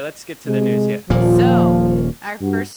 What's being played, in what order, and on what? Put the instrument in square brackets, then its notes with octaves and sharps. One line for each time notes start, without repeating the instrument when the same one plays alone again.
[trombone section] C3 G#3
[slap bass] D#1 A#2 A#3 [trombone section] F3
[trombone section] G2 F#4